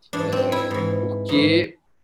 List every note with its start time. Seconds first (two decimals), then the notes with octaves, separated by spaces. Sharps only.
0.13 G#2 E3 D4
0.32 C4
0.52 E4
0.71 G#2 E3
1.29 G#2 E3